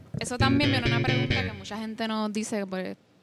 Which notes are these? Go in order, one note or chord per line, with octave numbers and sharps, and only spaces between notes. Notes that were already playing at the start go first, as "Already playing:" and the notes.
F#2 A#2
G#2 B2
A#2 C#3
A#2 C#3
F#2 A#2